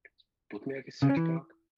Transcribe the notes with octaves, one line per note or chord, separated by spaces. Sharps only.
C#3
C#4
E3